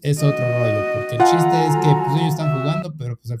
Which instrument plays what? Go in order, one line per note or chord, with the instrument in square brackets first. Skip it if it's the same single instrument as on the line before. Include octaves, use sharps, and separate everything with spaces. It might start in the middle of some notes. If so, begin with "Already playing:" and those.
[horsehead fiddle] F#4 D#5
[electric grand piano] F4 F#5 [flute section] A4 G#5 A#5
[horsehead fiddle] F#3 F#4
[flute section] F#4 [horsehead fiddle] E5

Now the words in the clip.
Es otro rollo, porque el chiste es que pues ellos están jugando, pero pues al